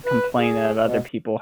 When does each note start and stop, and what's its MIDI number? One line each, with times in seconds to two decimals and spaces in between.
0.06 0.26 71
0.38 0.72 68
0.83 0.98 47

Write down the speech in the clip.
complain that other people